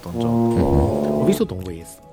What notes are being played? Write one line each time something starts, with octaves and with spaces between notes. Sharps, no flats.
A#2
C#2
D2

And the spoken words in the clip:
Tom Joad Mhm. Ho visto Tom Waits,